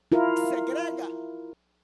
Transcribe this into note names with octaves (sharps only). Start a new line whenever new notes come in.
E4 F4 A#4